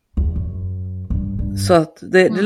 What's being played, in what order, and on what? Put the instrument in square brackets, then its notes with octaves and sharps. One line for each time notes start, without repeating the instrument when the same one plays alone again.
[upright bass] E2
F#2
G2
G2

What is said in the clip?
Så att det, det Mm.